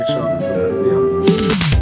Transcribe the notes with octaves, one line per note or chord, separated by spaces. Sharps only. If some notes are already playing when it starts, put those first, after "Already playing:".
Already playing: E5
D3
E2
F2
G2 C#5
F2 A#4
G2
A2 G4
G2
F2
E2
F2
G2 G4
A4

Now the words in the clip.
is a hallgatókat, szia!